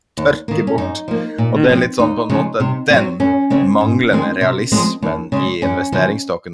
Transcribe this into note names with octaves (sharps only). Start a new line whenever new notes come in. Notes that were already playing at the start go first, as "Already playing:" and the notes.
D#2
D#3 A#3
C#4
F#2 D#4
F3 A#3
A#2
F3 C4
D#2 D#4
C#3 F3 G#3
C3
F#3 C4
F#2 C#4
C#3 G#3 C4
G#2
D#3 G#3 C4
C3
F3 G#3 C4
D#2
C#3 G#3
F#2 C#4
C#3 F3 G#3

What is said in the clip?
tørker bort. Og det er mm. litt sånn på en måte den manglende realismen i investeringsstokken.